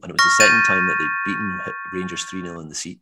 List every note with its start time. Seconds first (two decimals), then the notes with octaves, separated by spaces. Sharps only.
0.19 C#6 F6 A#6
0.40 G6 A6 D#7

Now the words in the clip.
And it was the second time that they'd beaten Rangers 3 0 in the seat